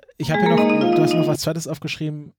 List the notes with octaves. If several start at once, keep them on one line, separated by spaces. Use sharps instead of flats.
A#2 A#3
G#3 G#4
A#3 A#4
D#4 D#5
D#4 D#5
F4 F5
D#4 D#5
D#4 D#5